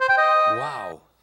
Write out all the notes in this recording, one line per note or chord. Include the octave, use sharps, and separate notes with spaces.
C5
G5
D#5